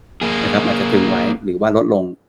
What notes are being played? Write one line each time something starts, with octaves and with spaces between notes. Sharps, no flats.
A#3 G#4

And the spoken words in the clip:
นะครับอาจจะตรึงไว้หรือว่าลดลง